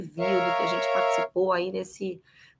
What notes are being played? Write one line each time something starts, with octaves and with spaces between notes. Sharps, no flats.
A#4 C#5 E5 F5